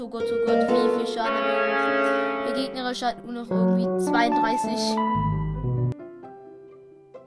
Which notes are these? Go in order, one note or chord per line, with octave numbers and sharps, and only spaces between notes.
A#4
A#3 D5 D#5 F5
B3 F4 F#4 A4 A#4
C#3 A3 C#4
F#3
F#4
D4
A5
A3
B5
G#1
B2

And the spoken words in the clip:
oh Gott, oh Gott. Wie viel Schaden haben wir gemacht? Der gegnerische hat nur noch irgendwie 32.